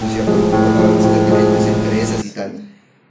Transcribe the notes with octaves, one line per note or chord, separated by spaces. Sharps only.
A2
F3 G#3
A2
F3 G#3
A2
F3 G#3
A2